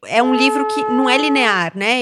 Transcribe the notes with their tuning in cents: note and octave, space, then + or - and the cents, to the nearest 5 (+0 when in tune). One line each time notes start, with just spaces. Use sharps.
A4 -40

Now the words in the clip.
É um livro que não é linear, né?